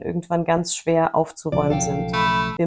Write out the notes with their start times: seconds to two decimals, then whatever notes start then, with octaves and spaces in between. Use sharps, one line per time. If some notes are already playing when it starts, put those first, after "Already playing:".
1.52 B1 C#3 F3 D5
1.70 A4 F5 G5
2.13 A3 B5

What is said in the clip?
irgendwann ganz schwer aufzuräumen sind. Wir